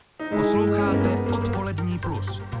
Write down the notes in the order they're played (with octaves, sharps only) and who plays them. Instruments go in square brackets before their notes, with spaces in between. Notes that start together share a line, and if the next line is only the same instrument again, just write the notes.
[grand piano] D#4
[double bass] G#3 [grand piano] E4
[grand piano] C#4
B3
A#3
B3
A#3
A#3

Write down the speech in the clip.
Posloucháte Odpolední plus.